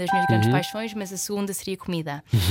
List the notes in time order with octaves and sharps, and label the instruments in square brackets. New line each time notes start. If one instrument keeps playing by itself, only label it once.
[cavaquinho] G5 B5